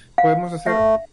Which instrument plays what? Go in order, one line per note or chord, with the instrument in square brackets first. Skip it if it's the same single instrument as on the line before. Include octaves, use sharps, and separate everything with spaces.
[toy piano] F5
[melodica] A3 [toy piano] E5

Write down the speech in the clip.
podemos hacer